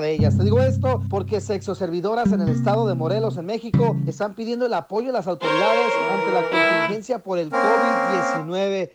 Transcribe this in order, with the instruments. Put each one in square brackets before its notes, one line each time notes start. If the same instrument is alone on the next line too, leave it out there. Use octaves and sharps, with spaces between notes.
[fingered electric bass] G2 C3 G#3
[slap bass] G3
C3 A#3
C#3 E3 G3
[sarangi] A#4 [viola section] C5 C#5
[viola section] E3
[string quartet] E4
[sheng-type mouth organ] A#3 C4 C#4 A#4